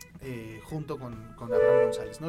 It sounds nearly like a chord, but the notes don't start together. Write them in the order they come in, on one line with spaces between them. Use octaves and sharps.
B4 D5 A4